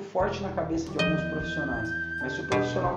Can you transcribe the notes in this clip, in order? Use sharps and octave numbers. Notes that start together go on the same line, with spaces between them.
F3 D#5 G6
B2 D4